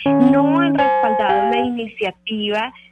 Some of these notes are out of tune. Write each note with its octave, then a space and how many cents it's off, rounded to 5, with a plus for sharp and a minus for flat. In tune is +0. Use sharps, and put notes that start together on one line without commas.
D#3 +5 C#4 +5
C5 +0 G#5 +30
G4 +0 F5 +0 G#5 +0